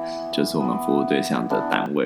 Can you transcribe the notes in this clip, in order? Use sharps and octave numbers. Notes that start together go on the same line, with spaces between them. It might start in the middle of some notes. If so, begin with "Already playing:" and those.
Already playing: E3 B3
E3 B3
E3 B3 D4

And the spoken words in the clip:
就是我们服务对象的单位。